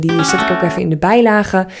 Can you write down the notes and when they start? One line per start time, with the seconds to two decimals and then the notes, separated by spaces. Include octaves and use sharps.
0.09 G4
0.19 C#4
0.28 F#4
0.38 A3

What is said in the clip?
Die zet ik ook even in de bijlage.